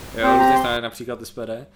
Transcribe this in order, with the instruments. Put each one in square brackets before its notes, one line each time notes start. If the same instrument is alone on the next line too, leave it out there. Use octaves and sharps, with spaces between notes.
[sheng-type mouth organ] C4 G4 C5
A#5
C6